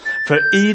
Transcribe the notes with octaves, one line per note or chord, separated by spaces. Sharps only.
A6
G6